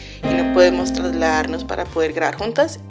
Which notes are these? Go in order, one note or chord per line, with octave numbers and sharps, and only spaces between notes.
A3 A#3 C4 G#4 D#5 E5